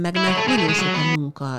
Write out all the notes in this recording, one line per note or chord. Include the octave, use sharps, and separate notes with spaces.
E4
F#3
A3
G#3
A3
G#3
F#3
B3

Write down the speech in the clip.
meg, mert nagyon sok a munka,